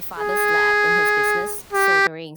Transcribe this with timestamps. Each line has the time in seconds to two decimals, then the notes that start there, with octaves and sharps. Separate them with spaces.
0.19 G#4
1.73 G4